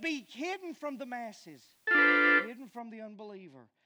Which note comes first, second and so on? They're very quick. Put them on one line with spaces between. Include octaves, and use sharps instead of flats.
A4 F4 D4 B4 C5